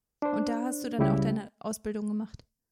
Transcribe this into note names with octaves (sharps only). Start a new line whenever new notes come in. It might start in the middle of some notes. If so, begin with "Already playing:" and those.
D4 C5
C#2 C#3 G3 E4 G4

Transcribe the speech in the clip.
Und da hast du dann auch deine Ausbildung gemacht?